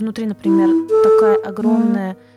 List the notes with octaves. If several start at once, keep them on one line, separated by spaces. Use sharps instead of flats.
E4
A4
A#3